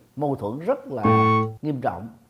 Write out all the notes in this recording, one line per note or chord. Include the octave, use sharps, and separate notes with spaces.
A2 C#6